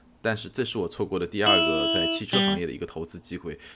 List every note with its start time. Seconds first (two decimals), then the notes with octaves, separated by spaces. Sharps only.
1.47 E4
2.33 G3